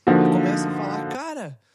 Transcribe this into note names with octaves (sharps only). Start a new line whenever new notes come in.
D3 F3 A#3 D#4 F#4